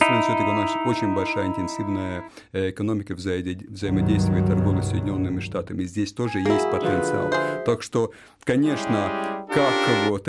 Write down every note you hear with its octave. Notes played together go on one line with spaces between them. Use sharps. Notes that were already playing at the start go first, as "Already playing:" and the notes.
D#4 E4
C#2 G2 B2 D#3 F#3
G#5
A#3 E4 F#4 G#4
D3 F3 F4 B4
G#4 C5 E5
G3 G#3 C#4 E4 G4 G#4
C#4 D4 F4 G4 A4 A#4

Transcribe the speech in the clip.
стороны, все-таки у нас очень большая интенсивная э, экономика взаимодействия и торговли с Соединенными Штатами. Здесь тоже есть потенциал. Так что конечно, как вот